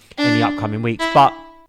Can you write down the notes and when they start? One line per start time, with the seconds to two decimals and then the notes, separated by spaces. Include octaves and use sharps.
0.17 D4
1.00 E4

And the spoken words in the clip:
in the upcoming weeks. But